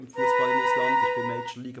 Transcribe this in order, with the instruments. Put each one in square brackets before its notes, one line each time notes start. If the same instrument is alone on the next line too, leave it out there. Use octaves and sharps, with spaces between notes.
[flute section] B4 A#5